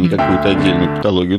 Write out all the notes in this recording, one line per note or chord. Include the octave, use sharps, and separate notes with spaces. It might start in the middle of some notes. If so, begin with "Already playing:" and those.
D2 E5 G5
D3 A3